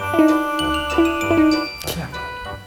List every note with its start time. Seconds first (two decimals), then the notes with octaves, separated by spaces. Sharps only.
0.14 E4
0.19 D#4
0.98 E4
1.31 E4
1.37 D#4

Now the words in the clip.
Tja,